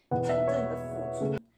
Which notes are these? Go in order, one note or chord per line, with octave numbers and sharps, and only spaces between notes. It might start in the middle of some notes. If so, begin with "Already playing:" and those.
E2 B2 B3 F#5
E5
C#5
C#3 A3 C#4